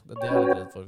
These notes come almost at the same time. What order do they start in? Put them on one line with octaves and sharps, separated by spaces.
C#5 G5 B4 C#4 F#4